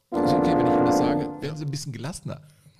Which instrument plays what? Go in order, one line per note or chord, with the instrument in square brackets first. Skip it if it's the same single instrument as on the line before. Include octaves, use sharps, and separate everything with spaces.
[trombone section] G#1 F2 A#3 B3 D4 F4